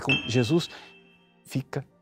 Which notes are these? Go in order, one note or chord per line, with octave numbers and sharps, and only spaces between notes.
E7 G7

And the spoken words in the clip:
como Jesus fica,